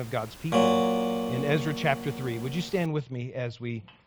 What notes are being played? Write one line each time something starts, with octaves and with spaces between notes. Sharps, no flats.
A#2 F#3